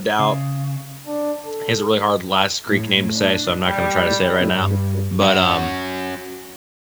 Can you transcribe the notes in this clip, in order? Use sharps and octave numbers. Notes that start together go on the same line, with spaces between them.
C#3
D4
A4
A2
D4
G3
G2
C#4 F#4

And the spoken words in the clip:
doubt. He has a really hard last Greek name to say, so I'm not gonna try to say it right now. But um,